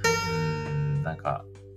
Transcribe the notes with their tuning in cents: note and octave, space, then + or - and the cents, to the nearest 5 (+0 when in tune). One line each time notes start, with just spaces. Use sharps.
A#4 -30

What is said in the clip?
うん、なんか、